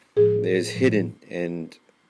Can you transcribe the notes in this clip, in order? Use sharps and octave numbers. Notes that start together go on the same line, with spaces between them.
A2 F3 G#3 G#4
A2 F3 G#3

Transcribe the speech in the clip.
there is hidden and